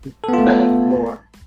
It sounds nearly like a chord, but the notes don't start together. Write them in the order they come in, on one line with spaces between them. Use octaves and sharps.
A4 B3 F4 A3